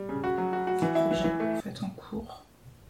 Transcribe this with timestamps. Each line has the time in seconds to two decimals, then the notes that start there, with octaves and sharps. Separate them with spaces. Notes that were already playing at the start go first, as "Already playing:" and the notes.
Already playing: G3
0.09 C#3
0.24 F#4
0.38 F#3
0.53 F#4
0.67 F#4
0.82 E3
0.95 E4
1.11 E3
1.24 E3
1.40 A3